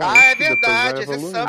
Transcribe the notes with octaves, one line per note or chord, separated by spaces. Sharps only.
D7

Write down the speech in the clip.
Ah, é verdade, esse é summer.